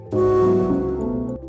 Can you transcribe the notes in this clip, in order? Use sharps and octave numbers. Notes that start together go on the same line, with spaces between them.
G#2 F#4
F#3 B3 E4
C#2
B2 A3